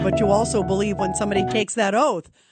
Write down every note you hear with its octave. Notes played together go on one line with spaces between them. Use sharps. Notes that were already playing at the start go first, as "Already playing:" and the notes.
Already playing: D#2 C#3 E3 E5
E5
F#5
F#5
G#5
B2 F#5